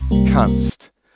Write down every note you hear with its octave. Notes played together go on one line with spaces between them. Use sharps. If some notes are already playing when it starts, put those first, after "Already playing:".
Already playing: C2
C3 G3 A#3
C2
C3 G3 A#3